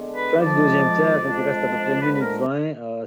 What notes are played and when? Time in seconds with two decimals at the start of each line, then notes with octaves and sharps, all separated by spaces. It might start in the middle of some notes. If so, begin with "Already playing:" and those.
Already playing: D3 G#3 B3 D4
0.16 B4
0.41 F2 F3 G#3 D5
1.21 F2 F3 G#3 D4
2.00 D3 F3 G#3 D4 B4
2.13 B4
2.20 A#4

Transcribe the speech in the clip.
Fin du deuxième tiers, il reste à peu près une minute vingt.